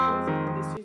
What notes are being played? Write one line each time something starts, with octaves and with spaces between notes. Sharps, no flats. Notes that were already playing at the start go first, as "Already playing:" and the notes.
Already playing: F2 C4
G#3
D#3
D#3